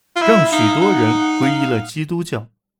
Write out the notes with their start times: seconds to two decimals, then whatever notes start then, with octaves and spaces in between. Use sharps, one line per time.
0.16 F4
0.21 E4 E5
0.52 D#4 F5
0.81 D#4 F#5
1.42 F5